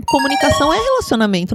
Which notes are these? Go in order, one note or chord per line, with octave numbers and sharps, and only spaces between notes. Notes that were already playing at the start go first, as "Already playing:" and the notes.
A#5
G#6
G5
D#5
C#6